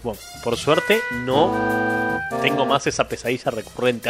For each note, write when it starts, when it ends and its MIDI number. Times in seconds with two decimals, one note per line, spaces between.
0.70 1.32 71
1.33 2.16 45
1.33 2.16 59
1.54 2.31 79
2.31 2.76 48
2.31 2.76 58
2.31 2.70 74